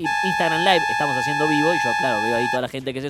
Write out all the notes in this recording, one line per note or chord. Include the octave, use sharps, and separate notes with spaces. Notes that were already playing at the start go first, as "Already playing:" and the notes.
G#5 A5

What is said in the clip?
Instagram Live, estamos haciendo vivo y yo, claro, veo ahí toda la gente que se